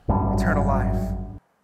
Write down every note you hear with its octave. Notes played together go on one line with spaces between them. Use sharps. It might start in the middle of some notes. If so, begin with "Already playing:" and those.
G#1 F#2 G3 D4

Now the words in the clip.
eternal life.